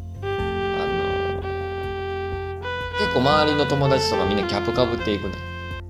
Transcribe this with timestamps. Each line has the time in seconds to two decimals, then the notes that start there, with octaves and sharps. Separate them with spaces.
0.23 G4
1.43 G4
2.63 B4
2.93 B4
3.23 B4
3.83 A4
4.13 G4
4.43 F4
5.03 C5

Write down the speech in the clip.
あのー、結構周りの友達とかみんなキャップかぶっていくね。